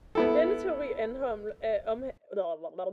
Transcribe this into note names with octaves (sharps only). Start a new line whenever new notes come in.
B3 E4 A4